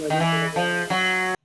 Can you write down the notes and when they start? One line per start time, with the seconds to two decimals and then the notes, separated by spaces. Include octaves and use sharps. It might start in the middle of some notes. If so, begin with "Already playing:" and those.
0.10 D#3
0.20 E3
0.56 F3
0.90 F#3